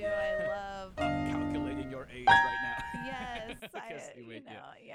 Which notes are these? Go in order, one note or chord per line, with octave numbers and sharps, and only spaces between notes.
D#5
G1 E2 D4 D#5 F5
G5 A#5 G#6